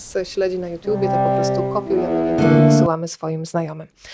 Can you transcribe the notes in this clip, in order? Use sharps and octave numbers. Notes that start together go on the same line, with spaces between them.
C3 G3
E2 E4
D3 A3 A#3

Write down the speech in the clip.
nas śledzi na YouTubie, to po prostu kopiujemy link i wysyłamy swoim znajomym.